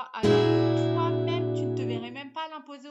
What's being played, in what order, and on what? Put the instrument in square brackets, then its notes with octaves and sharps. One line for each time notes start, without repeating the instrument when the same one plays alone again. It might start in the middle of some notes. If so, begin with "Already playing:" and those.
[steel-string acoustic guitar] A#2 D4 E4 F#4 G#4